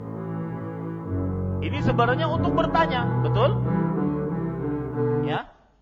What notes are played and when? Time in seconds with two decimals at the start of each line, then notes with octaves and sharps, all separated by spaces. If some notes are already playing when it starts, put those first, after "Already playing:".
Already playing: A1 A2
0.10 E3
0.42 A1 A2
1.06 F#1 F#2
1.70 B1 B2 E3
2.03 E3
2.34 F#1 F#2 D3
2.66 E3
2.99 C2 B2
3.62 D2 C3 E3 G3
3.95 D3 F#3
4.27 C2 C3 E3
4.59 D3
4.91 B1 B2 D3